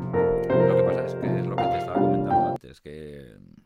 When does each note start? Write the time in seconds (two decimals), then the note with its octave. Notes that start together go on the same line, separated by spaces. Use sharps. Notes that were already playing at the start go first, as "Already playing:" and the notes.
Already playing: F2 C3 F3
0.13 F2 A#4
0.50 C3 F3 C5
0.60 A#4
0.70 C5
0.86 F2
1.22 C3 F3
1.58 F2 F5
1.95 C3 G3 D4 F4 F5
2.30 F2 G5